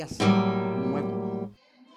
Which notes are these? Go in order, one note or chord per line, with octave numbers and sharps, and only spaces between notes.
A2 F#3 G3 A#3